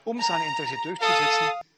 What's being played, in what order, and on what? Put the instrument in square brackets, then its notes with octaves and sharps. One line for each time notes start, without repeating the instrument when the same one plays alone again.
[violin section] A#5
[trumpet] A4 [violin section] F5 D#6